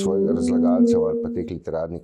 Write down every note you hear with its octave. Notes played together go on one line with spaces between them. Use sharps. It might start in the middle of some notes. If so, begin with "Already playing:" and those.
Already playing: G3
B3
A#3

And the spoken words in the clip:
svojih razlagalcev ali pa teh literarnih